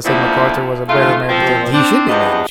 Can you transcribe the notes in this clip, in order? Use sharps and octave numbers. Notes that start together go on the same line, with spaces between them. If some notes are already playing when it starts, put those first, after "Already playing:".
D2 A#2 F3 B3 E4 C5
G#2 A3 F4
F3 C4
C4 D4
E2 G2 F3 B3 D#5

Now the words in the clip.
said MacArthur was a better American Well, theologian. he should be mad at